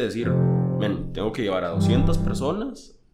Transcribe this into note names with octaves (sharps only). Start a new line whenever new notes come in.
F1 F2 C3
G2 E3 G3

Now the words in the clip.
decir, men, tengo que llevar a 200 personas